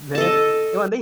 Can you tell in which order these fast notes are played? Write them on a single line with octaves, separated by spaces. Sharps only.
A5 A4 D#5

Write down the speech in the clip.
lendo- eu andei